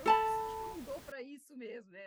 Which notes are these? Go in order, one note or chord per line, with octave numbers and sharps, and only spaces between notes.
A4 A5 B5